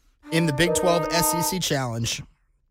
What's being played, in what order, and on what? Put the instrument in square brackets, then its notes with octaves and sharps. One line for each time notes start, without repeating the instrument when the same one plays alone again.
[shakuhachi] D4
[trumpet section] D#4 [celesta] A#4 B4 D#5
[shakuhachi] A5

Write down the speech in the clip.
in the Big 12 SEC Challenge.